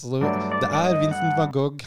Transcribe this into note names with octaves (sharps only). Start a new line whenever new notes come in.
G2 F#3 A3 D4 D5
D5
D5
D#5
F#5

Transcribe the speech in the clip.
Så det er Vincent van Gogh.